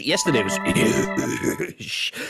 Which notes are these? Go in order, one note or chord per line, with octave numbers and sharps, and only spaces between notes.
A5 B5
G3 E5 B5 E6 A6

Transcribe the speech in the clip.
Yesterday was ish.